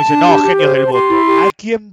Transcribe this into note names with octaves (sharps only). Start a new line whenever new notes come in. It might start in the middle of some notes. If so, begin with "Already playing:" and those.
Already playing: A5
D4
G4
G4
C5
G4
A5
G4 C6
E4
G4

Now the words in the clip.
dicen, no, genios del voto. A quien